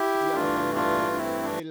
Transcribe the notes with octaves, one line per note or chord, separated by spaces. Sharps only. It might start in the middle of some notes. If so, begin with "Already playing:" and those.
Already playing: E4 G4
G2 E3 A3 D4 F4
D4 F4
D4
C4 E4
D4